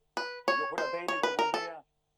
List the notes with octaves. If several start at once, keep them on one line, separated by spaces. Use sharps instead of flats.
B4
C#5
C5
C#5
B4
A#4
A4